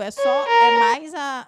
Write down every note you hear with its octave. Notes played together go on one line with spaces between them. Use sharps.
C#5
A#4